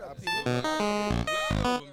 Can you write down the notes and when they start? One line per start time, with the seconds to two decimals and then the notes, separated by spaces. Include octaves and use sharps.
0.27 A5
0.46 B2
0.64 D#4
0.80 G#3
1.10 A#1
1.27 D#5
1.50 G#1
1.65 B3